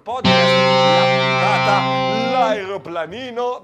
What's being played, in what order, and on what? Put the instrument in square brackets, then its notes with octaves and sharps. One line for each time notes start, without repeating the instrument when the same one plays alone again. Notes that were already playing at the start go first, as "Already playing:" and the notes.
[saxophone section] C3 [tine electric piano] F#3 [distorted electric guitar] C4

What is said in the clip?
Podcast la puntata L'aeroplanino